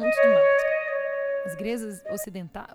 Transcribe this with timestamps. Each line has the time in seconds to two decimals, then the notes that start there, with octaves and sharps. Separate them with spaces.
0.01 D#5
0.16 C#5
0.59 D#5
0.88 C#5
2.05 D#5